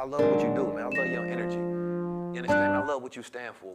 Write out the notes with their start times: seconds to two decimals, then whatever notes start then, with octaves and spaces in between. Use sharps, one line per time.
0.19 D#3 F#3 G#3 D4 A#4
0.92 F3 A#6 E7
2.48 G2 D4 A5 F#6